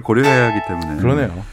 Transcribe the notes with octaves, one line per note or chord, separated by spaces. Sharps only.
A4 E5 G#5 A5